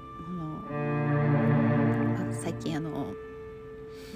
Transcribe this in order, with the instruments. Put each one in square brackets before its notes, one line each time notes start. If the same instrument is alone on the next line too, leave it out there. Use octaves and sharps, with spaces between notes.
[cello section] A#2 D3